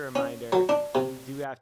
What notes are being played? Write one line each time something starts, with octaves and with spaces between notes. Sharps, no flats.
C#4
F#3
D4
C3